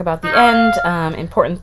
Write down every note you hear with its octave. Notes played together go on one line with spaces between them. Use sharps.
D#4
C#4
F5